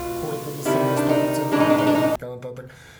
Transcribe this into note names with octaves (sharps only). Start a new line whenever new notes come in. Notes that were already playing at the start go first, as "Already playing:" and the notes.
Already playing: B2 G#3 F4
C3 D#3 G3 E4
D4
D#4
A2 E3 G#3 D4
D#4
D4
D#4
D4
D#4